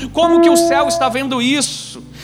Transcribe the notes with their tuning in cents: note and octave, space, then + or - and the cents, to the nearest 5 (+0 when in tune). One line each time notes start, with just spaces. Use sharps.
E4 +40